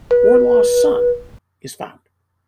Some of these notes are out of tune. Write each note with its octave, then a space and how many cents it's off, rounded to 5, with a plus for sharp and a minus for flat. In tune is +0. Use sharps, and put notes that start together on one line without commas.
B4 -25